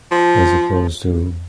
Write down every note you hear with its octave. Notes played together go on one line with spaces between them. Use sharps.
F3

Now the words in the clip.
as opposed to